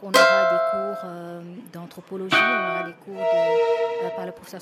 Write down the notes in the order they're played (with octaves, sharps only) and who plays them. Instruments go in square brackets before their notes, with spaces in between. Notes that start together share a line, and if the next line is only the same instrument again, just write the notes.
[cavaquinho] C5 E5 F5
[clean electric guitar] E4 F#4 D#5 F#5 G5
[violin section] A#4 E5